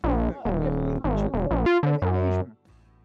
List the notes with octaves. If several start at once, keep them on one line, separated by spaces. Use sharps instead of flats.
A#1
D#1
G#1
E1
A#1
F4
D3
F#2